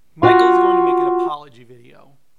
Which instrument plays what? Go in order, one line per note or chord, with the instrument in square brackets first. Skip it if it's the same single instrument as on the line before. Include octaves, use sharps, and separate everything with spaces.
[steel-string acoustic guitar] F4 F#4